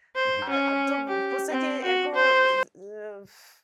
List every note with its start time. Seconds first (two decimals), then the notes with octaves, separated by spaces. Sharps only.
0.15 C5
0.50 C#4
1.07 G4
1.50 C4
1.85 F#4
2.15 C5